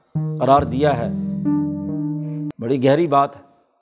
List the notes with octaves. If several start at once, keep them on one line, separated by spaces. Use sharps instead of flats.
D#3
F2
G3
D4
D#3